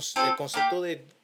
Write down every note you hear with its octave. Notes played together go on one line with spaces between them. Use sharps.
C4 F4 A4
A#3 D#4 G4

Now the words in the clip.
el concepto de,